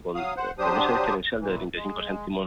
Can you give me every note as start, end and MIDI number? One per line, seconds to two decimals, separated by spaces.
0.15 0.34 54
0.15 0.34 77
0.15 0.34 87
0.37 0.52 72
0.37 0.52 78
0.59 1.14 54
0.59 1.14 62
0.59 1.14 67
0.59 1.14 72
0.59 1.14 87
1.40 1.64 46
1.40 1.64 52
1.76 2.26 56